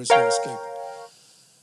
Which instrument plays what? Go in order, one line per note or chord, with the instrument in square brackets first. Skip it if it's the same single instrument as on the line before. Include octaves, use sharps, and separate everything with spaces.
[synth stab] A#4 C#5 F5 G5 A#5